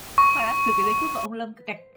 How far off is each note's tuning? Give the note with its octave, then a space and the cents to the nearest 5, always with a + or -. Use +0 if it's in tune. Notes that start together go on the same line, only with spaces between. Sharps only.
C#6 +5